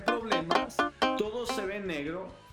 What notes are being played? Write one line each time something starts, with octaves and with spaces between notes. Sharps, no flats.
D4 F4
C4 D#4
F4
C4 D#4
D4 F4
C4 D#4
C4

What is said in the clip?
problemas, todo se ve negro,